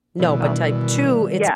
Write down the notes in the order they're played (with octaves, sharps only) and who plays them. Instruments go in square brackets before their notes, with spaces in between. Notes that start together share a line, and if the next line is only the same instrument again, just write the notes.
[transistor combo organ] B2 E3 [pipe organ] D#3 G3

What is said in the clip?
No, but type 2, it's yes.